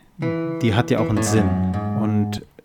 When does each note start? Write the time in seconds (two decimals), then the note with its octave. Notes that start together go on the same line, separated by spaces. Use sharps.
0.22 E3
0.98 E3
1.17 A2
1.26 G#2
1.36 F#2
1.74 G#2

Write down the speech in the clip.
die hat ja auch einen Sinn. Und